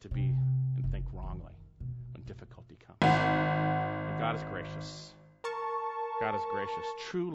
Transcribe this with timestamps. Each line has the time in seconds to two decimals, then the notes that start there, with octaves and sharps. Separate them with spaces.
0.11 C3
0.84 F#1
1.23 D#3
1.80 B2
2.26 A#2
3.02 G#1 F#5
5.44 A#4 A5 C#6